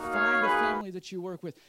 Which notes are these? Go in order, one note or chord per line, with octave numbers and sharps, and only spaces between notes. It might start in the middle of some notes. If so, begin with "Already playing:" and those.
Already playing: A#3 D#4 F#4
C#5 F5
G#4 B4